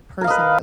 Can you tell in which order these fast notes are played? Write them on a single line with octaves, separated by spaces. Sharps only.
A#4 F5 D#5 B4